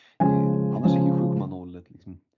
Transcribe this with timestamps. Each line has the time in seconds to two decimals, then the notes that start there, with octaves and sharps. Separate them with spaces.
0.20 C#3 F3 G#3 C#4 G#5
0.84 C#3 F3 G#3 C#4